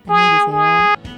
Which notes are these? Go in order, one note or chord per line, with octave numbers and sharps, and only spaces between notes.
G#4
G#4